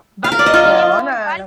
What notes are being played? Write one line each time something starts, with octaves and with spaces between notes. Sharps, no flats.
F5
A#4
D5
D#5
F4